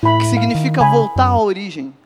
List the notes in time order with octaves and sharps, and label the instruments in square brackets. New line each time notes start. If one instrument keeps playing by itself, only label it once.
[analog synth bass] A2 [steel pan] E4 B5
[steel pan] F5
[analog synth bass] D#3
[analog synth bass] C#3 [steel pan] G#5 B5
[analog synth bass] F#2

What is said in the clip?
que significa voltar à origem.